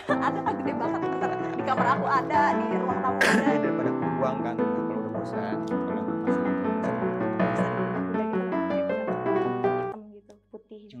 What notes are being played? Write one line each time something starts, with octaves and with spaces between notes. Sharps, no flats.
A1 C4
E3
G2
A1 D4
A1 E4
E3 F#4
B1 F#4
E3
A2
B1
B1
E3
G2 E4
A3
F#3
G2
G2
A3
A3 D4
E3
C3
E2
A3
E3
A3 B3
E3
A2
B1
A3
E3
F#2 B3
A3
E3
F#2 B3
F#2
A3
B1
F#3
A2
B1
B1
F#3
F#2
A3
F#3
F#2 E4
F#2 D5
A3 C5
B1 F#4
G3 E4
F#4
B2
B1 G4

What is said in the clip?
Ada kak gede banget bener. Di kamar aku ada di ruang tamu ada. Iya, daripada kebuang kan misalnya kalau udah bosan kalau emang masih belum bosan ya nggak apa-apa. Terus ada kuda-kuda gitu loh kak kayak kuda-kuda yang hitam gitu putih juga.